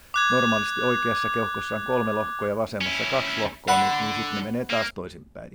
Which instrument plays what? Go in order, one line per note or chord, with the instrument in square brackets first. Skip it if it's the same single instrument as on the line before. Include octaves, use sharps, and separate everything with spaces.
[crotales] D6 F#6 G#6
[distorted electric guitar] C#4 E4
[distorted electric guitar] D3 [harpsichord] F#5 B5
[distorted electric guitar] A#3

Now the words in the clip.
normaalisti oikeassa keuhkossa on kolme lohkoa ja vasemmassa kaksi lohkoa, niin, niin sitten ne menee taas toisinpäin.